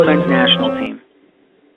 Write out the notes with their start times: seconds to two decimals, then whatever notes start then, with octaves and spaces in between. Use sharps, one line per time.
0.04 F3 C5
0.22 F3
0.28 C#5
0.41 C4
0.53 C#5
0.59 C4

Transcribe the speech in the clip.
men's national team,